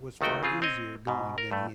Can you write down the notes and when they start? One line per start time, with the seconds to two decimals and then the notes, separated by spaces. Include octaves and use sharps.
0.21 C#2 D#3 A3 F#4 G5
0.43 C#3 C4 F4 G#4
0.62 C4 C#5 D#5
1.07 G#2 B2
1.38 A#4
1.51 G2 A3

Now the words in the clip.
was far easier going than he